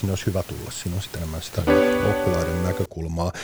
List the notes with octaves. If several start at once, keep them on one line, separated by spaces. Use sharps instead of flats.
B3 D4 G4 B4 C#5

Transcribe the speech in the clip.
sinne olisi hyvä tulla. Siinä on sitten enemmän sitä Kyllä. oppilaiden näkökulmaa.